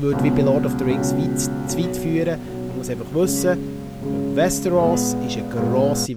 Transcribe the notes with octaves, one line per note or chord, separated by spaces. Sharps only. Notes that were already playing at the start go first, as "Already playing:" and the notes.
C#2 B2 F#3
C#2 B2 F#3
B1 B2 F#3
B1 B2 F#3
F#2 C#3 G#3
F#2 C#3 G#3
A#2 G#3 B3
A#2 G#3 B3